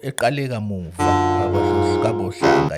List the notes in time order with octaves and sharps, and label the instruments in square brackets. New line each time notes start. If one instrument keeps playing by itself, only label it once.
[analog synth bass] F#2 [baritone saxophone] D3 [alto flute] F4
[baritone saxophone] G#2
[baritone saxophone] C#2 [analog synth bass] D3 [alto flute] G4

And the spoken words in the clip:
eqale kamuva kwabahlohla kabohlanga